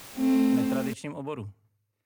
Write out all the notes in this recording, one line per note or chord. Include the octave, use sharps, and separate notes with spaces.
A3 C4